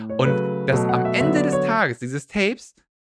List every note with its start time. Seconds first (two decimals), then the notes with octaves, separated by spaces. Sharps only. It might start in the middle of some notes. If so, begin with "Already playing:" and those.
Already playing: A2
0.10 C#5
0.25 C#3 F#3 A3 B4
0.72 B2 F#3 A3 A4
0.89 F#5
1.05 E5
1.20 D3 F#3 B3 E5
1.36 D5
1.52 C#5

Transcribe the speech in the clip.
Und dass am Ende des Tages dieses Tapes